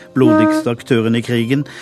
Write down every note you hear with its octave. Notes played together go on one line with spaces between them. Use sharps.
D#4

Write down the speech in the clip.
blodigste aktørene i krigen,